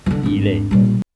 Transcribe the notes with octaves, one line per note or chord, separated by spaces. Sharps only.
D3 F3
G#1 D4
A#2 G3